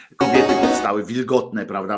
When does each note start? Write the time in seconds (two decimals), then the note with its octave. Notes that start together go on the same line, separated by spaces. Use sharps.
0.21 C#4 F#4
0.34 D#4 G#4
0.49 C#4 F#4
0.63 B3 D#4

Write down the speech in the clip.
kobiety powstały wilgotne, prawda?